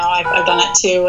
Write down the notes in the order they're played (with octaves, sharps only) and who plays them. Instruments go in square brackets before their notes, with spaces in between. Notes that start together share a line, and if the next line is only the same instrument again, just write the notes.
[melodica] B4 [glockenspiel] G#5 B5 F6
[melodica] A#4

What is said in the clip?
I've, I've done it too.